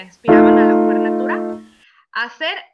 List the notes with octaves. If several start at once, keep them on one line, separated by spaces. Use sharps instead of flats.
A3 D#4 F4